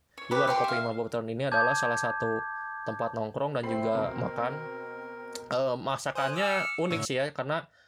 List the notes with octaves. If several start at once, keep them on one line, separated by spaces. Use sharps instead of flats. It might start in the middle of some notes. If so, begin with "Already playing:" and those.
C#5
G4 B4
G4 G5 C6 C#6
E5 F5
A5 D6 G6 G#6
A3 C4 C5 B5 C7
B2 C4 A#4
C5 G#5 D#6 F#6
D6 E6 F6
C#7
A2 D3 C#5 E6